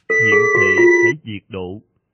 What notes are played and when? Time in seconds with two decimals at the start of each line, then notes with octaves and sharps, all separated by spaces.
0.10 A4 B6
0.32 G#4
0.55 F#4
0.78 F4